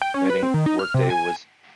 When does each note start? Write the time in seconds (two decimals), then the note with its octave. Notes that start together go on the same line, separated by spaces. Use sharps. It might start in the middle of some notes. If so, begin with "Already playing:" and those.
0.01 G5
0.14 C#4
0.30 B4
0.43 C4
0.54 D#3
0.66 D#4
0.79 F6
0.94 C3
1.10 G#5